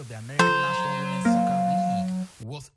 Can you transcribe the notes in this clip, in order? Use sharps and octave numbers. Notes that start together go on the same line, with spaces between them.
F3 F#3 A4 C5 A#5
A#3 A#4 F5